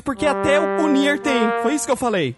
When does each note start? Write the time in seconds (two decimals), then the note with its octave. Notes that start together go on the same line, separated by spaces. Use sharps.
0.18 G3
1.24 A#3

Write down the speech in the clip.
porque até o, o Nier tem. Foi isso que eu falei.